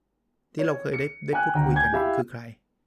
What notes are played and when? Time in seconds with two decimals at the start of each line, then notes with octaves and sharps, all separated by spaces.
0.59 C#5
0.94 C#7
1.33 G5 G#5 F#6
1.54 D2 G5 A#5
1.76 G#5 G6 G#6
1.92 E4 G4 E5 F5 B5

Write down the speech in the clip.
ที่เราเคยได้ได้พูดคุยกันเนี่ยคือใคร